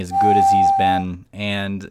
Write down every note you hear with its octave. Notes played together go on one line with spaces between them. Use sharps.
G5